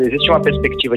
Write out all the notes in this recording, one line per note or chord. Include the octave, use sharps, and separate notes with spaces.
D2 D3 G3 G4